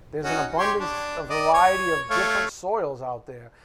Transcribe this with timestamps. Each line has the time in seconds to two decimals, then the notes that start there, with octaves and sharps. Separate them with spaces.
0.24 C#4 D#4 F#4
0.57 G4 C#5 C6
0.79 D4
1.30 D5 D#5
1.54 C#5
2.10 A3 C#5 F5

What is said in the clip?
There's an abundance, a variety of different soils out there.